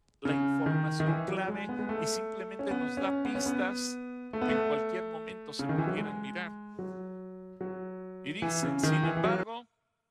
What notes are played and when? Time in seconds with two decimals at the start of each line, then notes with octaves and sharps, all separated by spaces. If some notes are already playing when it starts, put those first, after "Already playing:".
0.25 C#3
0.66 D#3
1.00 D#3
1.07 E3
1.28 F#3
1.48 G#3
1.69 B3
1.79 G#3
1.89 A3
2.59 C#4
2.71 B3
2.97 C#4
3.25 B3
3.35 C#4
3.46 B3
4.33 A3
4.41 B3
4.49 A3
5.59 C#3
5.69 D#3
5.78 E3
5.87 F#3
5.97 G#3
6.79 F#3
7.61 F#3
8.42 E3
8.63 C#3
8.83 D#3
9.03 E3
9.17 E3
9.24 F#3